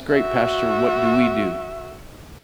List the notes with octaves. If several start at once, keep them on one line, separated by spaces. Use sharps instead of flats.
F#4 E5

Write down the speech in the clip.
great, Pastor. What do we do?